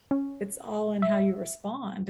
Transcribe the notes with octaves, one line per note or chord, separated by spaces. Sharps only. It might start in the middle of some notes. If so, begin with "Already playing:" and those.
C#4
E5